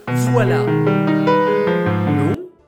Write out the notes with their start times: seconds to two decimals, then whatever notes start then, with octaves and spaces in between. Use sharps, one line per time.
0.08 B2
0.27 B2
0.47 G#3
0.67 D#3
0.87 G3
1.07 D#4
1.27 B4
1.47 G#3
1.67 F3
1.86 G#2
2.07 D3